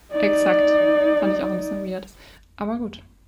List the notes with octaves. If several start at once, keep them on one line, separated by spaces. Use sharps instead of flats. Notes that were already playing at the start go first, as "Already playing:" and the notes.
D#4 D5